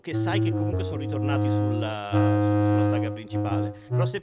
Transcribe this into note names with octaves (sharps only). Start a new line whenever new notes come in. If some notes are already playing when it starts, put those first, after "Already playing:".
A2
A2
G#2
F#2
G#2
G#2
G#2
G#2
B2